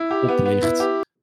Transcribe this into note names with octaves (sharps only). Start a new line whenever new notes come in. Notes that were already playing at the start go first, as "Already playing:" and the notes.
Already playing: E4
G4
B3
B3
E4
G4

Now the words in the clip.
oplicht